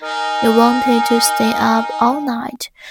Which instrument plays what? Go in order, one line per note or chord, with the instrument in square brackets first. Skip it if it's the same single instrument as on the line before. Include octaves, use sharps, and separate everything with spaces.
[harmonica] D#4 [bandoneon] A#4 D#5 [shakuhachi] G#5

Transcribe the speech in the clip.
You wanted to stay up all night.